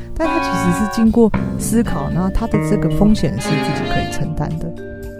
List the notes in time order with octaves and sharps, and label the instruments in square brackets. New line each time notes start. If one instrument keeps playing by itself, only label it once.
[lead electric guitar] C#4 [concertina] F#4 C#5 G5 [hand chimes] B5
[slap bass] C2 B2
[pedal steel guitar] D#3
[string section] C3 G#3 G#4
F4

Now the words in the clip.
但他其实是经过思考，然后他的这个风险是自己可以承担的。